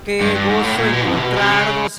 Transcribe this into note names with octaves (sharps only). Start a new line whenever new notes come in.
G2
G2
G#2
A2
A#2
B2
F2
C3
B2
C3
C#3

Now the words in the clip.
Qué gozo encontrarnos